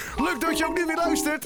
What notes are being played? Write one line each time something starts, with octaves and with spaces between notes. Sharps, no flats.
G#4 G5 A#5 C#6
D#4 F4 G#4 C#5 D#5 E5
E4 F4 E5 A#5 B5
G5 G#5
C#4 D#4 G4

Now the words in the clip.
Leuk dat je ook nu weer luistert.